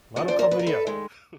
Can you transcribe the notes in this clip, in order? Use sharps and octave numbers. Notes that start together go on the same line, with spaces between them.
E2 C#3 F3 D#5
C5 D5
A#4 C5
B4
A#4
A4 B4
D#3 G#3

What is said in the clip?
丸かぶりやね。